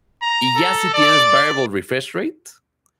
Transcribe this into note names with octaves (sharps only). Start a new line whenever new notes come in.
A#5
A4
D5